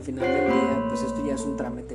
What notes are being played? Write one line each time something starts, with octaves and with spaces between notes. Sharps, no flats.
F4 G4 C5 C#5 F#5 C7
A3 A#3 C#5 B5 C6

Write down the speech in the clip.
final del día, pues esto ya es un trámite